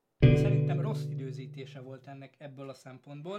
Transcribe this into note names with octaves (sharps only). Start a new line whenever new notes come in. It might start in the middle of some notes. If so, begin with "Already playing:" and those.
B2 D3